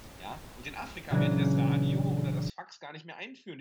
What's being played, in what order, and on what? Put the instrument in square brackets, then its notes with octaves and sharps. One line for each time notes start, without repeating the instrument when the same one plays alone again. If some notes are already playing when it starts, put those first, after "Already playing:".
[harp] A#2 C#3 E3 F#3 D4 G#4